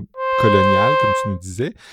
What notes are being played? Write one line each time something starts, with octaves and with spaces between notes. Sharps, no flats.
C5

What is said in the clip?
colonial, comme tu nous disais.